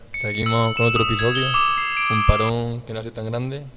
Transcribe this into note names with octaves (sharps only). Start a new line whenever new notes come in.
C#7
E6
E7
D#6
G#6
G7
D6
C7
D7